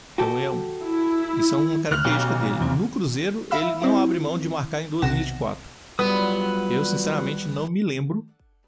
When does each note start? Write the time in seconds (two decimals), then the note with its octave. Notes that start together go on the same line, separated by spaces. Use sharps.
0.18 F#4 G4 A4
0.83 E4
1.91 D2 F6 F#6 F7
2.05 B1 B2 C#4 G4
2.60 E2 C3 D#3
3.51 E5 F5 B5 E6
3.82 C4 E4
5.02 B1 C3 F#5 A#6 E7
5.99 F#3 G3 B3 F4 B4 D#6